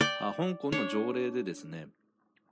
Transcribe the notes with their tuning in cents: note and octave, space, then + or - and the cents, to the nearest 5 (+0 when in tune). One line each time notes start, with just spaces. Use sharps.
D5 +0 G5 -5 D6 +0
D4 -25 C#5 +0